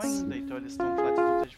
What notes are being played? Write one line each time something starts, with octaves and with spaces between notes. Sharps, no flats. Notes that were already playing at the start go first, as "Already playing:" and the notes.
C#4
F4
G#4
F4